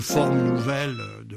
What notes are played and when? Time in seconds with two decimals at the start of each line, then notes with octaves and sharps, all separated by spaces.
0.09 F3 G#3 A#3 C4 C#4 F4
0.58 D5
0.88 E6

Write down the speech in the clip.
formes nouvelles, de,